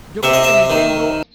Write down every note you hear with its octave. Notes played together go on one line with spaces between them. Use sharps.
C3 E5
D#5
E5
D#3